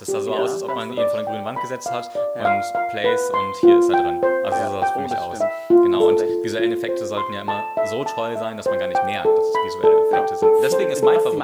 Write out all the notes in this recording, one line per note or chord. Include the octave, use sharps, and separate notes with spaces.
G4
G4
B5
D5
G5
B5
F5
D5
F5
F5
B4
C6
F4
G5
C5
G5
G5
G5
E5
F4
A4
F4
F4
C5
C6
A5
E5
A5
E5
C5
G5
A4
B5
A4
G5
A4
C5
A4